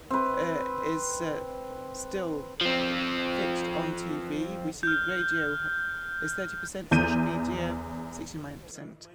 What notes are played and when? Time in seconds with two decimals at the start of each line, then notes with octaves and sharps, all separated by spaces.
0.11 C4 B4
2.61 F3 C4
4.83 F6 G6
6.91 E2 G6 D#7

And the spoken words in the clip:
is still fixed on TV. We see radio is 30%, social media 69%.